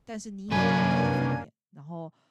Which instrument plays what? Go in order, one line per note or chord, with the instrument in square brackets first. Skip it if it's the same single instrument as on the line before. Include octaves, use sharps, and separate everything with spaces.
[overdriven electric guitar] C2 B4 [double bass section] F#2 [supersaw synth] A#3 C#4 D4 [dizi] G#5